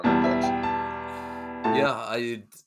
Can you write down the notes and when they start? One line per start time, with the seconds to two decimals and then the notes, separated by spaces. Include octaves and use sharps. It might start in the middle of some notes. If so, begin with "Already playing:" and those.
0.04 E2 B2 G3 A5
0.24 E5
0.43 G5
0.63 A5
1.64 A2 A3 A5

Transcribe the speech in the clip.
of my picks. Yeah, I